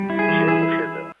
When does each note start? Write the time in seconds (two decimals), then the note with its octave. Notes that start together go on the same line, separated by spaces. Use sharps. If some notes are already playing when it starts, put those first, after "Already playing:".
Already playing: G3
0.10 E4
0.19 G#4
0.28 E3
0.48 E4 G#4